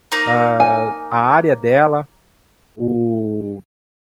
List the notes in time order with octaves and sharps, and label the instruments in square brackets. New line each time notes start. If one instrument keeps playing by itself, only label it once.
[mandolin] A#3 D#4
[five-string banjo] G#5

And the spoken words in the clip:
uh, a área dela o,